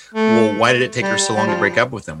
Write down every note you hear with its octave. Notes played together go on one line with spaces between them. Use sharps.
A3
G3
G3
F3